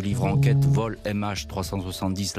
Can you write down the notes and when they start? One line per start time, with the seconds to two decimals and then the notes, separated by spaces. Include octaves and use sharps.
0.12 B2
0.22 D#3
0.33 C#3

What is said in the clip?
livre Enquête Vol MH370